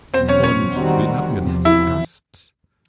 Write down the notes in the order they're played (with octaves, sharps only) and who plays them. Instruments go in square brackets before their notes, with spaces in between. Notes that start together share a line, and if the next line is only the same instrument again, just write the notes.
[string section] E2 B2 F#3 [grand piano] C4 C5
[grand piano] C#4 C#5
C#4 C#5
[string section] D#3 G3 C4 D#4 F#4
E2 C3 F3
[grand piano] E4 E5